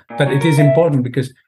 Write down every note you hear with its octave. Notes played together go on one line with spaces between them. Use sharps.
A#2
F#3
A#4
E5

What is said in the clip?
but it is important because